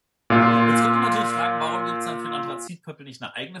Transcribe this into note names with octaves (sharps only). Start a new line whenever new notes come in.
A#2 F4